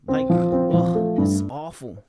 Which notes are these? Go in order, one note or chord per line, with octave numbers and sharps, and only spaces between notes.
C4
F3
C4
F3
A3
G2